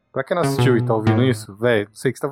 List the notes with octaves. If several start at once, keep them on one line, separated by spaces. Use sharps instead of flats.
C#3
B2
A2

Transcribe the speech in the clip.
Pra quem não assistiu e tá ouvindo isso, velho, não sei o que você tá